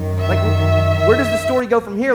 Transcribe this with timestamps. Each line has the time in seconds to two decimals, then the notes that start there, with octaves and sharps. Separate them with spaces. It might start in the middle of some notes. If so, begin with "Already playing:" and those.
Already playing: F#2 D#3
0.19 E5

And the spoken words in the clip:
Like, where does the story go from here?